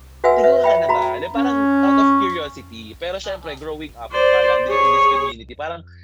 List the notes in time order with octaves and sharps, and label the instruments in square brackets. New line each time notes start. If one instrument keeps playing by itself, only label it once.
[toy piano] F#4 B4 E5 F#5 G#5 E6
B4 E5
E5 G5 B5
F#4 A#5 B5
[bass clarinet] C#4
[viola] C5 D5
G#4 C#5